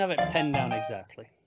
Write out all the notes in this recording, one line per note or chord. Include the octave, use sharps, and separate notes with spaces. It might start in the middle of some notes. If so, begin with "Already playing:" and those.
D#2 D3 F3 D5 F5
F5 G#5
C2 A#2 F3 F5 G#5
D#5 G5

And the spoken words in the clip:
have it penned down exactly.